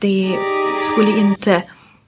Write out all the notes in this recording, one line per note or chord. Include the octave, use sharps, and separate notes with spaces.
D#4 G4 G#4 D5 A#5